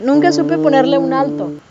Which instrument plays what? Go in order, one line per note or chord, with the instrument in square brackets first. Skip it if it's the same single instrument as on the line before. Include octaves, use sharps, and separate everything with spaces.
[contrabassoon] D3
D#3
E3
D3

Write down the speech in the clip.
Nunca supe ponerle un alto.